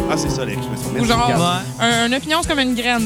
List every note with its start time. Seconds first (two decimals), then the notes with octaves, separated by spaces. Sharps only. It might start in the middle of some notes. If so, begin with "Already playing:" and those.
Already playing: E3 F#3 G3 A3
0.10 D3
0.29 C3
0.56 B2
0.85 C3
0.98 C3
1.13 B2
1.26 C3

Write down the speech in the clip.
Ah, c'est ça l'expression. Ou genre, un- une opinion, c'est comme une graine.